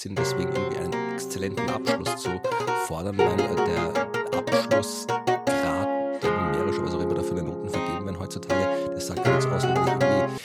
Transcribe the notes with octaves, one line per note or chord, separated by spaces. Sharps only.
C3 F#3 A#3
C4
A#3
A#3
C4
A#3 C#4
F4 G#4
F#4 A#4
C5
A#4
G#4
F#4 A#4
A#2 G#3 F#4 A#4
F4 G#4
F#4 A#4
F4 G#4
A#3 C#4
A#3
C4
D#4
A#3 C#4
C#4 F4
F#4 A#4
D#4 F#4
C#4 F4
C#3 F3 G#3
C4 D#4
C#4 F4
F#4
C3 D#3 G#3 C#4 F4
F#4
G#4
D#4 F#4
C#4 F4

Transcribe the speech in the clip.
Sinn, deswegen irgendwie einen exzellenten Abschluss zu fordern, weil äh, der Abschlussgrad, der numerische, was auch immer dafür eine Noten vergeben werden heutzutage, das sagt ja nichts aus, nur weil ich irgendwie